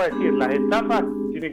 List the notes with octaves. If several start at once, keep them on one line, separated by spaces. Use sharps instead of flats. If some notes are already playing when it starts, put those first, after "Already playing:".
G#3 B3 C4 D4 G4 G#4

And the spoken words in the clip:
a decir, las estafas tienen